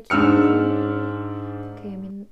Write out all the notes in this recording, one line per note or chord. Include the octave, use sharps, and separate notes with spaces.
G#2 D4 E6 F6 C#7